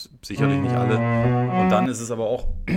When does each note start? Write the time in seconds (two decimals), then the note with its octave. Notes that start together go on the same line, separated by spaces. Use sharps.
0.37 C#3
0.66 B2
0.94 A#2
1.23 B2
1.51 F#3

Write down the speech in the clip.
sicherlich nicht alle. Und dann ist es aber auch